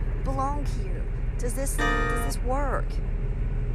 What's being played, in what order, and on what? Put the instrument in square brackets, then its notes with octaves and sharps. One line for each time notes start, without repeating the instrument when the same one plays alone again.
[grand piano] D2 [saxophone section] A#3 [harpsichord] D4 D5 [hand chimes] D#6 G6 A#6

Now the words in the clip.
belong here? Does this does this work?